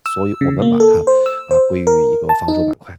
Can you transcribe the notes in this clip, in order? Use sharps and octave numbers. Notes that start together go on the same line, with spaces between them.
E6
C#3
A#3
A4
C5
E6
C5
A#4
A5
D#4